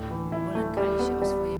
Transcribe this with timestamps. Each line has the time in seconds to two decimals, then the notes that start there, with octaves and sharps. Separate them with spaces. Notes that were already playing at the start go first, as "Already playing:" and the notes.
Already playing: A2 D4
0.11 E3
0.32 E4
0.55 A3
0.77 G3
0.99 B3
1.22 G3